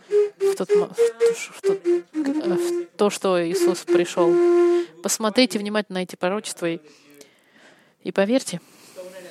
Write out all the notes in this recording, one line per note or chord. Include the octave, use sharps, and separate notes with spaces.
G#4
G4
G#4
A#4
A#4
G4
F4
D#4
C#4
D#4
F4
G4
F4
F4
F4